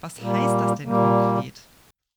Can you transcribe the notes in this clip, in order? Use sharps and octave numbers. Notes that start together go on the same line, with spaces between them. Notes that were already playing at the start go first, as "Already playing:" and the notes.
A#2 G3 A#3
A#2 G3 A#3